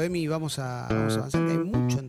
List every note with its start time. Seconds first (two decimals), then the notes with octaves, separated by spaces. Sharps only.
0.90 A2
1.34 E3
1.74 B2